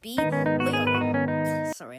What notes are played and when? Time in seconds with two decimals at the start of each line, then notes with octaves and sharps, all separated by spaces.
0.18 G#2 D#3 B3 D#4
0.32 C#4
0.46 D#4
0.60 F#4
0.73 G#4
0.87 B4
0.94 F#4
1.01 D#4
1.14 C#4
1.28 D#4